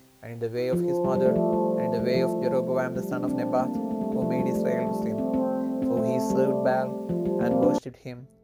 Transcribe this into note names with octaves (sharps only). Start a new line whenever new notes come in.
F3
G3
G3
A3
F3
G3
A3
F3
G3
D4
D4
C4
A#3
A3
A3
G3
A3
F3
G3
A3
G3
A3
C4
C4
C4
A3
G3
F3
G3
A#3
C4
D4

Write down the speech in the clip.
and in the way of his mother, and in the way of Jeroboam the son of Nebat, who made Israel to sin. For he served Baal, and worshipped him,